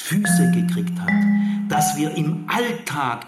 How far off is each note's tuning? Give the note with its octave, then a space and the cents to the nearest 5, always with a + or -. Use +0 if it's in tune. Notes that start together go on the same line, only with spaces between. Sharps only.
F3 +5
G#3 -25
F#5 +5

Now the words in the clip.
Füße gekriegt hat, dass wir im Alltag